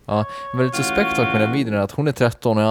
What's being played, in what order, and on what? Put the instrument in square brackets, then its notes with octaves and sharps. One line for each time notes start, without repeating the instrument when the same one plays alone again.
[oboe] C#5
[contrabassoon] A1 [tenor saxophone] F4 [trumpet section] F#4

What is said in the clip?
Ja, en väldigt suspekt sak med den videon är att hon är 13 och jag